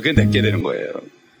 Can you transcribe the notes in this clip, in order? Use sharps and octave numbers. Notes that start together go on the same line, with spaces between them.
G#2 G#3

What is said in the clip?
그게 내게 되는 거예요.